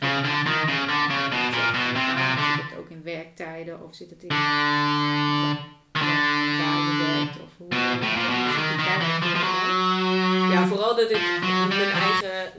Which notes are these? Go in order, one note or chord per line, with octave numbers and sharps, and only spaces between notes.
C#3
D3
D#3
C#3
D3
C#3
B2
A#2
B2
C3
C3
D3
D3
D#3
D3
B2
A2
A#2
B2
D3
D#3
D#3
E3
F3
F3
F#3
F3
F#3
G3
F3
F#3